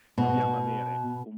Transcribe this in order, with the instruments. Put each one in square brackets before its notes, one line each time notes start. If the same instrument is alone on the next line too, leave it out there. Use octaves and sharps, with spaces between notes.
[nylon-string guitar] B2